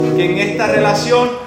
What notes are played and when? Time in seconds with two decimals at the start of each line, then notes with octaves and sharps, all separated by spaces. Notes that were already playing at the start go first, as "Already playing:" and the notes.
Already playing: D#3 B3 D#4 F#4
0.12 F#4
0.54 B4
0.67 C#5
0.75 D#3 B3 D#4 D#5
0.97 C#5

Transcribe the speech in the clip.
que en esta relación